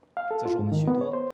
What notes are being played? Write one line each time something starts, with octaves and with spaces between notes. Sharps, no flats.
F5
A4
F4
G#2
D#3
B3
C#5
C5